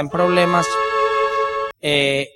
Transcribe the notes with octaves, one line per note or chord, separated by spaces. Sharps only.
A4 C#5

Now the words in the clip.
en problemas, eh,